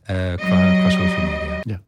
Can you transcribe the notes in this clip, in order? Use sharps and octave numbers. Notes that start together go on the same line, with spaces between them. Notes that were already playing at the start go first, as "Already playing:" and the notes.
F#3 G3 D#5